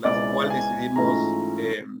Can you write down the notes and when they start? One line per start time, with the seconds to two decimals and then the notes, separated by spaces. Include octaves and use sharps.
0.04 C#2 B2 G#3 C4 E4 D5
0.50 G#5
0.96 G#2 E3 A3 C#4 F4 A#5